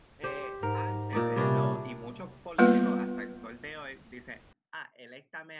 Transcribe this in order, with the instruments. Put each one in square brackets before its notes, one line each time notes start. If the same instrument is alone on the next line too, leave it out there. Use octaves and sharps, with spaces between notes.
[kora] G4 C5
[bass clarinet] G#2 [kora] A#4
[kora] A#2 D#4 D5
[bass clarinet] C3 [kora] G3 C#4 D4
[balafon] G3 A#3 B3 F4 B4